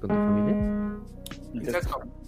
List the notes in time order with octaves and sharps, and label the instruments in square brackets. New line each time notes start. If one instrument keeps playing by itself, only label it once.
[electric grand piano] G#3